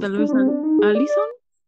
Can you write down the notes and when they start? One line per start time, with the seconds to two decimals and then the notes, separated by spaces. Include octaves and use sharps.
0.18 D4
0.28 D4
0.33 C4
0.48 D4
0.63 D#4
0.79 G#4
0.95 D5
1.09 D5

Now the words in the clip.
tal vez Al- Allison.